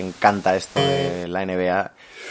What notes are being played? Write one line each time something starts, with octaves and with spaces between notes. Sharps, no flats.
C#3